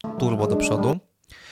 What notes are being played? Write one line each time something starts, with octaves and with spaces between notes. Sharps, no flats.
A3
F#3
G#3
D4
D4
G3